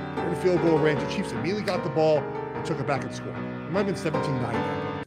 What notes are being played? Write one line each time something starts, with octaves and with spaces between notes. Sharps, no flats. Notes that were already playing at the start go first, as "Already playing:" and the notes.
Already playing: F2 D3 F#3 G4
F2 D3 F#3 G4 A4
D2 C#3 F#3 G#4 A#4
G#4 A#4
B4 C#5
D2 C#3 F#3 A4 B4
B1 A2 E3
B1 A2 E3 A#4 C5
E1 D2 C3 D#3 G#3 G#4 A#4
G4 A4
E1 D2 C3 D#3 G#3 G#4 A#4
B1 B2 F#3
B1 B2 F#3
F2 D3 G3
F2 D3 G3 A#4 C5
G#1 F#2 D3 A4 B4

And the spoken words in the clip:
they're in field goal range. The Chiefs immediately got the ball and took it back and scored. It might have been 17 9 at that point,